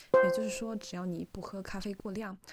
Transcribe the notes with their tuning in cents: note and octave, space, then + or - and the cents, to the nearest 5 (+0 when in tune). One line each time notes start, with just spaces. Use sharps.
C5 -5